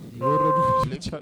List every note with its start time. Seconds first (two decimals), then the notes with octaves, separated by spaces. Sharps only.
0.23 C5